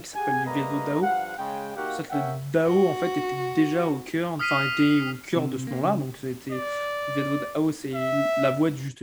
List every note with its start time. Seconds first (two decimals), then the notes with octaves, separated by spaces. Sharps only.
0.16 G4 G#4 F#5 G#5
0.46 G3 A3 A#3 B4 D#5 A#5
1.02 G2 F3 F5 F#5
1.38 C#3 G#3 G5
1.76 A#3 D#4 F#4 G4 F5 F#5
2.10 A#3 C#4 E5 F#5 G5
2.64 F#4
4.39 D#6 F6 B6 C7 D#7
5.36 C3
5.67 A#3
5.83 C#3
6.51 D5
7.94 E5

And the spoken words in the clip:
qui s'appelle du Viet Vo Dao le Dao en fait était déjà au cœur, enfin était au cœur de ce nom-là. Donc c'était Dao, c'est la voie du juste